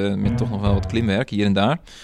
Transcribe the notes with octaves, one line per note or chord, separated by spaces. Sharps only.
B2 A#3
F#2